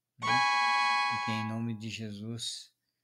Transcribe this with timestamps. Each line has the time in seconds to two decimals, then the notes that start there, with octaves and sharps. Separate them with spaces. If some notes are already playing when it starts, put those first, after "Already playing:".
0.22 G#5 B5 C#6